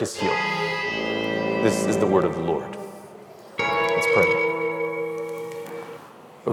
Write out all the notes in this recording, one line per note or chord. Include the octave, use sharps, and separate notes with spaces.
G#4 C5 A5 B5
A1 G3 G4
E3 E4 A#4 C#5